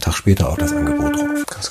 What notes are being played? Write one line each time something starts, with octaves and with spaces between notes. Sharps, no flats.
D4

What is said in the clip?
Tag später auch das Angebot drauf. Ganz